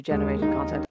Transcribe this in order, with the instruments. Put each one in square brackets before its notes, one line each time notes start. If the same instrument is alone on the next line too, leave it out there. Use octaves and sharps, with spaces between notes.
[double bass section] D#2 D#3 [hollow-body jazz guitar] G#3
[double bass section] D#2 D#3 [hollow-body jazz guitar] D#4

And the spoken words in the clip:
generated content?